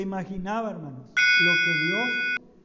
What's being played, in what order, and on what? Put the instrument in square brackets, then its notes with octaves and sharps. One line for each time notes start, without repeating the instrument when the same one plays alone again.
[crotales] F#6 C7 C#7 D#7